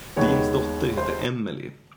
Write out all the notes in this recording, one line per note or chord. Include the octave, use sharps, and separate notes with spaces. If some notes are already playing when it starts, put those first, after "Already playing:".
D#2 D#3 G#3 B3 C#5
C5